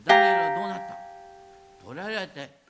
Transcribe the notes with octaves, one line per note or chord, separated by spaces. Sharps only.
G4 F5 G#5 A#5